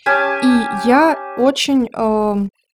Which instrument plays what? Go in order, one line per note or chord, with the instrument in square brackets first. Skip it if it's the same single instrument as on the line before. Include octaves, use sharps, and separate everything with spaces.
[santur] C#4 G4 G#5 A5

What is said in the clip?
и я очень, ну,